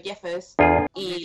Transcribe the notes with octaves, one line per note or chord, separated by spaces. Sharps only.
E2 D4 F4 G#4 A4 D5